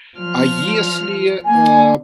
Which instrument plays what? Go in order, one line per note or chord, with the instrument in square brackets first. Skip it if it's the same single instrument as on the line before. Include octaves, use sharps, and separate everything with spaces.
[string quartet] F3 F6
[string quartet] A#3 [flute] G#5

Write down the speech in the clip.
А если э,